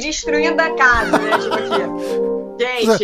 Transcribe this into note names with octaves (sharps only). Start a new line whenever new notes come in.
G3 D4 A#4
A#3 F4 A#4
F3 D4 G4
A#2 A#3 G4 C5
F3 D4 G4 C5
G3 C4 A#4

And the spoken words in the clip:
destruindo a casa, né, tipo aqui. Gente,